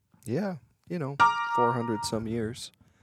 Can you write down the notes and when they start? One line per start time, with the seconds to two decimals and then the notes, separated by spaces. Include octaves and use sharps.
1.20 A#5 D6 F6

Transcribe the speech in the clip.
Yeah, you know, 400 some years.